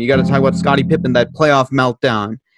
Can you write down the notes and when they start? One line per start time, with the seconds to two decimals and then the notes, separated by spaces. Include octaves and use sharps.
0.13 F#2 C3 F3 G#3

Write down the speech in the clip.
You got to talk about Scottie Pippen that playoff meltdown